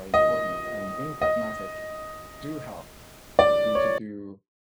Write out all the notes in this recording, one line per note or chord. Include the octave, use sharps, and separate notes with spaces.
D#5
D#5
D5
C#5